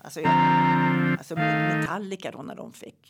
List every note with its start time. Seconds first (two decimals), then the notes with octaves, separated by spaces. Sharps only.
0.24 D3 F3 C4 A#5
1.37 D#3 A3 D#4 F5